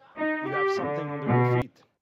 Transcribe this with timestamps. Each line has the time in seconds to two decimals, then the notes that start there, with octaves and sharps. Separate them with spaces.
0.17 D#4
0.48 G4
0.82 D3
1.26 B2